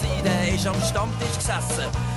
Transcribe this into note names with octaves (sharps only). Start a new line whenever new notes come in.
C#5
E2 C#3 E3 G3 D5
E5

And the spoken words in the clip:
der ist am Stammtisch gesessen.